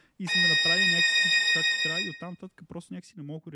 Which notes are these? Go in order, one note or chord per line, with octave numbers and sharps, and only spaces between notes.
A#6 D#7